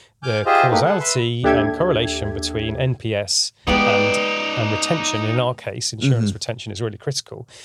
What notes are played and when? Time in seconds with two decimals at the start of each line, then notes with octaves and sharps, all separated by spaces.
0.23 G#5 D6 F6 G6
0.46 F4 G4 G#4 C5 D#5 E5
0.71 A3 A#3 D#4 E4 G4 B4
0.85 G#4 A4 F#5
1.00 B4 E5 C6
1.43 D#2 D4 G4 A4 E5 G#6
3.67 G#3 B3 D#4 G4 B4 D5